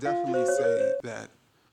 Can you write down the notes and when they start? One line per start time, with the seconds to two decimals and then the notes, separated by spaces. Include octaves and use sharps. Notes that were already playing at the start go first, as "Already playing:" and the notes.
0.05 F4 F5
0.27 F4
0.34 F#4 C5
0.48 C#5
0.56 G#4
0.64 A#4 C#5
0.78 C5